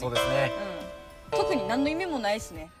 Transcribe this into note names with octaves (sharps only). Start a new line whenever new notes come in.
E4 C5 D5 F#5 C#6
D3